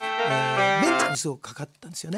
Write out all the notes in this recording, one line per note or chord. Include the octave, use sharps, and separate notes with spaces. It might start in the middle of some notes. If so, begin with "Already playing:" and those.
Already playing: A3 G5
A#3
A3
G3
C3 F5
A2